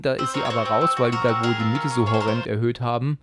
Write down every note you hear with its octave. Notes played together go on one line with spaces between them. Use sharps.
C4 C5
F#4 A#4
C#5
F#4 C5
C4
C4
F#4
F#4 A#4
C4
G#4 A#4
F4
C#4
C#4
G#4 C#5
C5
F4 A#4
C5